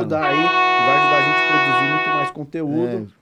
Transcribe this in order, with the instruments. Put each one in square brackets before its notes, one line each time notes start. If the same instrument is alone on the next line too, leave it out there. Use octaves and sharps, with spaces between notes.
[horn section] E3 F#4